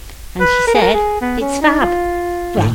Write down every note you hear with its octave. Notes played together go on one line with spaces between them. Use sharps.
B4
A#4
G#4
A#4
G#4
B3
C#4
D#4
F4